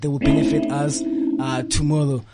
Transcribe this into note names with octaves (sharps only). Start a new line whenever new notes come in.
A3 C4 C#4 D#4 E4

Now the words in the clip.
they will benefit us uh, tomorrow.